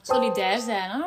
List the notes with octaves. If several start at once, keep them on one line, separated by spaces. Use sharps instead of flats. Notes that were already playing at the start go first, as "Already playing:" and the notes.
B4 C5 G5 A5 D#6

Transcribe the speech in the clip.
Solidair zijn, hè?